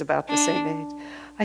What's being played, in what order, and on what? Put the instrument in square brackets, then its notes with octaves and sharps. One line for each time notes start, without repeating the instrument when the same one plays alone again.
[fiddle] D4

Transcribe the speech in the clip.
about the same age. I